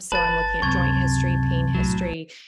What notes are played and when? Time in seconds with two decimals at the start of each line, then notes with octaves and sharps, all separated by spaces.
0.12 G1 B4 A5 A6
0.62 C#2 F#2 C3 C#6 G#6
1.75 C2 A2 F#3